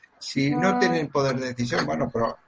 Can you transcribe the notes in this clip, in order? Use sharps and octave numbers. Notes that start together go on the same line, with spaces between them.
B3